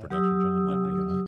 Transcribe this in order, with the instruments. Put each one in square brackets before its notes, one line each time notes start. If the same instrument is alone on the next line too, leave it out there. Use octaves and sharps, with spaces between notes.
[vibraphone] F#3 G4 D#6 E6